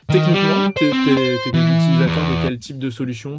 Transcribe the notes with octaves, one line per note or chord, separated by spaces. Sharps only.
D#3
G3
C5
C4
C5
E3
E2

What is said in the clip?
Techniquement, tu es, utilisateur de quel type de solution?